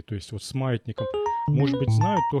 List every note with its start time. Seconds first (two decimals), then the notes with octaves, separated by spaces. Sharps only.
0.98 C5
1.14 G#4
1.26 A#5
1.48 D3
1.60 C#4
1.74 B4
1.88 A2
2.01 A5
2.17 A#5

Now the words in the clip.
то есть вот с маятником, может быть, знают то,